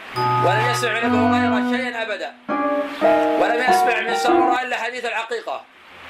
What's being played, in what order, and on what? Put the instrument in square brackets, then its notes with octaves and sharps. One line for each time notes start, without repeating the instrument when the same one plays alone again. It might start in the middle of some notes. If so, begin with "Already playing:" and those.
[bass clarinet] B2 [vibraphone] D#6
[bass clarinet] G2 [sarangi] B3
[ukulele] C#4 D4 G#4 D5
D#4 A#4 E5 G#5
F#4 A#4 F#5 B5
A#4 G5
C#4 E4 F4 G5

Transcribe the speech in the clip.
ولم يسمع من أبي هريرة شيئا أبدا. ولم يسمع من سمرة إلا حديث العقيقة.